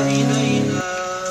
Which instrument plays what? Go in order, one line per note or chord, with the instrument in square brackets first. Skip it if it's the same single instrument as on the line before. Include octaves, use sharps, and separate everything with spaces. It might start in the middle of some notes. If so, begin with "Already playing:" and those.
Already playing: [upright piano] C#3
[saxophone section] B3
G#2